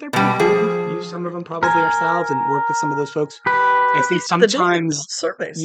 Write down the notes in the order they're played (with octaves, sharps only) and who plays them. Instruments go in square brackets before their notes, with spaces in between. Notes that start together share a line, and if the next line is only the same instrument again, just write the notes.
[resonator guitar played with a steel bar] B2 G3
F3 G#4
[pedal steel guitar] A#4 G#5
G4 B4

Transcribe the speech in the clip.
They're pretty cool. We've used some of them probably ourselves and worked with some of those folks. I think sometimes surveys.